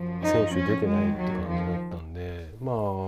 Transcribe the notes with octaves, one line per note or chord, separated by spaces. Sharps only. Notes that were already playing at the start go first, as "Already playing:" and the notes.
Already playing: F#2 F3
D#4
C#4
D#2 D#3 G#3
F#3
F3